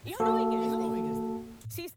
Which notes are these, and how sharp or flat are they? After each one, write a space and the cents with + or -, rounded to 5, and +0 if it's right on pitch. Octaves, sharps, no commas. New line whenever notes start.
A#3 -40 F#4 +0 A4 +0